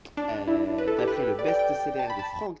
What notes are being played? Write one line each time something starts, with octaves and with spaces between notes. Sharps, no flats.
D4
E4
B4
A4
G4
B4
D5
G5
G5
A5
B5
A5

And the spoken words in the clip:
Euh, d'après le best-seller de Franck